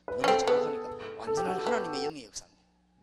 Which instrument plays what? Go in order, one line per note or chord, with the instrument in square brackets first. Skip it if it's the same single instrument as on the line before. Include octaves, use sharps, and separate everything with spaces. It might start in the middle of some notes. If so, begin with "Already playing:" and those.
[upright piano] B4
[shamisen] C#4
[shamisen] C4 [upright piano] A4
[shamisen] B3 [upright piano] G#4
[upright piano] A4
G4
F#4
[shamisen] B3